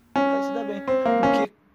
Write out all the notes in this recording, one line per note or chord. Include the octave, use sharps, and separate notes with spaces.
C#4
C4
A#3
C#4